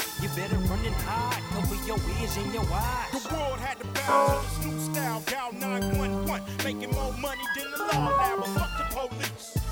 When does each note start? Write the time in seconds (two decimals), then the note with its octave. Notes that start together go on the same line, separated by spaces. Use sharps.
0.19 C#3
0.48 F#3
0.67 E2
0.86 F1
1.01 G2
1.16 E3
1.51 F3
1.66 C4
2.12 D#1
2.45 C4
2.58 C2
3.25 E6
4.08 G#3 C#4 B4 D5
4.51 D#3
5.52 G3
6.57 G#2
7.33 B5
7.46 G#6
7.63 F6
7.80 G#4
7.92 D3
8.06 C#5
8.19 G4
8.38 G3
8.56 F6
8.76 E5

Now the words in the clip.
You better run and hide, cover your ears and your eyes. The world had to bow to this new style, dial 911. Making more money than the law allowed, but fuck the police.